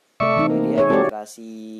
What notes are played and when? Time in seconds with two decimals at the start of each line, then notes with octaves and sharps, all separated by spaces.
0.20 C3 A3 A4 D5 E5 C#6
0.36 E3 C4 D#4
0.50 A#3
0.76 G#4 C#5 E5
0.90 G#3 C4 F#4 G4 A4 D5